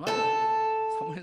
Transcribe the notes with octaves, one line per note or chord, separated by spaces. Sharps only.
A4 A5